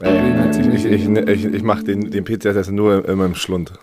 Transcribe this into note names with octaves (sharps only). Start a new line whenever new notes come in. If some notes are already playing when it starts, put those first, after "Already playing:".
A3 D4 F#4 C#5 E5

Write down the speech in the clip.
Ey, ich nein, ich, ich, ich, ich, mache den, den PCR-Test nur immer im Schlund.